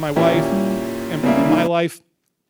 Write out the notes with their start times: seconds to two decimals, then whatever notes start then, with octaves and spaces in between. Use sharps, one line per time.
0.16 A#2 E3 A#3 C#4 E4 G4
0.34 D#3
0.52 G3
1.23 C#3 G3 A#3 B3 E4
1.37 C#4
1.50 D#4